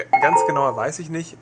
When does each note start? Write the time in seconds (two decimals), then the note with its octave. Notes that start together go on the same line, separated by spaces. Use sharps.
0.13 G5
0.22 A5
0.33 F4 A4 C5 A#5